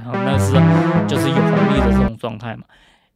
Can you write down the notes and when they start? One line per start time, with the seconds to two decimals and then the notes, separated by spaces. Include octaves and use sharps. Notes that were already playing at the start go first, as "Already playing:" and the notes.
0.14 G3
0.34 G2
0.54 E3
0.75 F3
0.96 G#2
1.16 E3
1.36 G#3
1.57 G3
1.76 C2